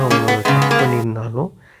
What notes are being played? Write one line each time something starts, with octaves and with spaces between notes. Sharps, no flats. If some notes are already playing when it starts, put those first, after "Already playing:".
Already playing: C#3 G#3
A#3 C#4
B3
C#3 G#3 B3
B3
A#3
B3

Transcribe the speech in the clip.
அவங்க கட் பண்ணியிருந்தாலும்